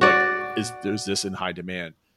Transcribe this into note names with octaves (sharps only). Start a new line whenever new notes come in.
F#4 D5